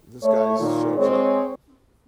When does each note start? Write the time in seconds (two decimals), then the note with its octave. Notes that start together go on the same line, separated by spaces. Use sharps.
0.23 A3 C#5
0.59 A#2 D#3
0.96 G#3 C4 G#4 C#5